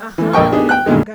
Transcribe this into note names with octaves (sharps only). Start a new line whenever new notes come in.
E3 A3
A#1 A#4 D#5 G5 C#6
B3 D4 D#4 G4 G#4
G5 F#6
G2 A#2 D3 D#3 G#3